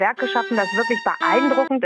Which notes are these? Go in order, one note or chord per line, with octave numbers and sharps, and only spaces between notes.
G4
A#5
E4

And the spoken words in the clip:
Werk geschaffen, das wirklich beeindruckend